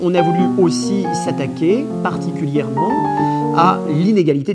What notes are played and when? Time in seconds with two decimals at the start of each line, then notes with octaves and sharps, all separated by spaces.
0.17 G3 G5
0.39 B2
0.61 B2
0.82 A#3
1.04 F3 G#5
1.26 C3
1.48 C3
1.69 A3
1.90 F3
2.11 C#3
2.33 C#3
2.55 A3
2.77 G3 A#5
2.90 A5
2.98 D3
3.04 G#5
3.17 D3 A5
3.41 A#3
3.62 F#3
3.85 D#3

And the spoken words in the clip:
on a voulu aussi s'attaquer particulièrement à l'inégalité